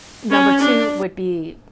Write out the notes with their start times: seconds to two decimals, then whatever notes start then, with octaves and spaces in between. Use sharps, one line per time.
0.30 C#4
0.60 D4